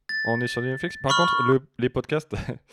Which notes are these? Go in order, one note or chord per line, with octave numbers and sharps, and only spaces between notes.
A6
B5 C#6 F6